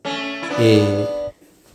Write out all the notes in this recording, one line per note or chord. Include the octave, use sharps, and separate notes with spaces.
A3 C#4
E4
B3 D4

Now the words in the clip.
eh,